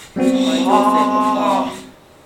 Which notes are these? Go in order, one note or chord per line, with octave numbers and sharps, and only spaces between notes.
G3 B3 C4 F#4